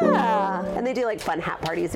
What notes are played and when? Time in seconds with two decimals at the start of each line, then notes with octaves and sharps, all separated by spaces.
0.01 F#3 A3 D4 C5 D5